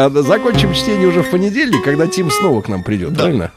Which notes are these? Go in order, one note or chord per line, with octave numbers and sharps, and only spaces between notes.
C4
B1 C#3
A#6
F#4 B5 C6 G#6
G#4